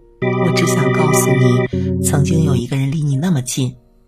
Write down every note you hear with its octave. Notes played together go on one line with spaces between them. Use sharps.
B2 F#3 G4 D#5 B5 D6
F#2 C3 F#3